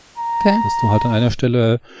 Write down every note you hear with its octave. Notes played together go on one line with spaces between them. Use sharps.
A#5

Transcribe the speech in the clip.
Okay. Dass du halt an einer Stelle